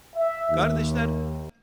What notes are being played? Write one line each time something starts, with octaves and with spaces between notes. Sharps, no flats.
E5
D#2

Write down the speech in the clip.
Kardeşler,